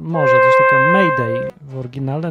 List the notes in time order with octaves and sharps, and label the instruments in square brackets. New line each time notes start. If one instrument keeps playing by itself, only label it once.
[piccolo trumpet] C5